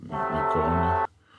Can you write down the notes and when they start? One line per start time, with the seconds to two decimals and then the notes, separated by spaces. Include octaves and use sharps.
0.11 C3 F#3 A3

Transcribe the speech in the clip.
výkon,